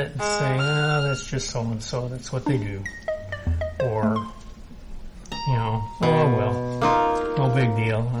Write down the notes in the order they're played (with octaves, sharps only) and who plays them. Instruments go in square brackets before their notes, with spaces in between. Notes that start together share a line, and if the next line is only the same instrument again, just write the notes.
[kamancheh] G#3
F6
[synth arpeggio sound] D4
A#6
D#5
D5
E2
D#5
C5
A3
C6
[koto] A#5
B2
A#3 D#4 F4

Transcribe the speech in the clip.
it and say, oh, that's just so and so, that's what they do. Or, you know, oh well, no big deal,